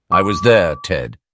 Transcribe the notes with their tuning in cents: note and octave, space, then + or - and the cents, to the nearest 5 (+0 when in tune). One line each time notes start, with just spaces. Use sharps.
D6 -30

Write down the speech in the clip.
I was there, Ted.